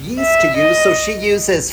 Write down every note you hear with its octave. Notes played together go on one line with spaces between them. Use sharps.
E5
D#5